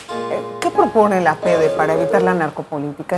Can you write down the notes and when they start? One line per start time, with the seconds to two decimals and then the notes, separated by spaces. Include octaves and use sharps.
0.09 A#2 G#3 F4
0.75 G#5
1.42 F2 F3 C#4 F4 D#5
1.60 C#5
1.77 G#4
1.93 C#5
2.10 A#4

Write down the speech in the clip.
Eh, ¿Qué propone la PEDE para evitar la narcopolítica?